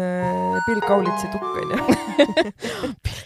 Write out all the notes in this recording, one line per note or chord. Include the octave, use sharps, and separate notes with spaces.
A#5
F#6
G#4 A#4 F5 F#5 A#5 C6
G3 E5 G#5 C6
F#4 A4 D6
D4 E4 D5 F#5 A#5